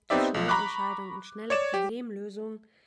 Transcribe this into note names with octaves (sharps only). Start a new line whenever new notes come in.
B3 C4 D#4 G4 D5 E5
B1 F3
A#5 B5 C#6 D6 F#6
C#5 D5 E7
G4